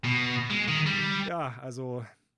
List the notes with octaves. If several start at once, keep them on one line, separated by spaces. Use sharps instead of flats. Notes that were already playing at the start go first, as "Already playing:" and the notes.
B2
G#3
D#3
G3